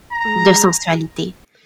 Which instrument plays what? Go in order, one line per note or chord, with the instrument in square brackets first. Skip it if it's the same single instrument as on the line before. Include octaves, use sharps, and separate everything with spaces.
[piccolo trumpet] A#5